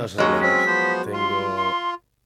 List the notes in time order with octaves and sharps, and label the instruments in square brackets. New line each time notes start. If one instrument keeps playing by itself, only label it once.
[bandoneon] D#2 C#4 [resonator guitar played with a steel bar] F#3 G#3
[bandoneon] C4 C#4 [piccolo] B6
[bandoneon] F3 B3 C5
[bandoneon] F4 [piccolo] C6
[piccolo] C6